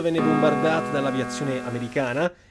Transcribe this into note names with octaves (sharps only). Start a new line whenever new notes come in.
B2 G#3 B3